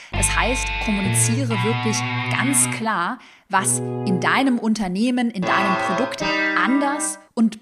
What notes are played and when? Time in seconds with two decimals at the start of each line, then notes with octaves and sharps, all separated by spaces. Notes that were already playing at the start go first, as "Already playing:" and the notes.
0.14 G1 F4 A4
1.05 A#2
1.51 B2
3.58 B2 G#4
5.42 A2 C3
6.20 G3 D#4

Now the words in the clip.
Das heißt, kommuniziere wirklich ganz klar, was in deinem Unternehmen, in deinem Produkt anders und